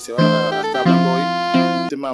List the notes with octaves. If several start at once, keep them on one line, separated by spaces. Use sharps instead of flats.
E3 A3 D4 C5
G4
A4
G4
F3 C4 E4 F4
F3 C4 E4